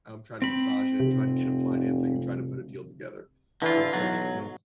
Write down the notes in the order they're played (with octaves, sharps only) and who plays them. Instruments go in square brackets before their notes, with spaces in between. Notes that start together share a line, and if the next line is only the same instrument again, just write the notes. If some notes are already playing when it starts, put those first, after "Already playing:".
[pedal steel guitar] C4 B5
[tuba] F1 [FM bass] C3
[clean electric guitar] D3 F4 [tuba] E3
[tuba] B1 [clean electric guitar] F#3